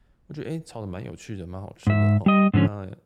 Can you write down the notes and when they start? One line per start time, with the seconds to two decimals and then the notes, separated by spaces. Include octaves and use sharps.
1.87 G#2 E5
2.26 G3 D#5
2.54 G#2 D3 F3 C#4